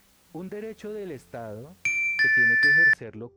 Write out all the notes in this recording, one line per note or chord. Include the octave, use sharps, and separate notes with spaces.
D7
A6
A6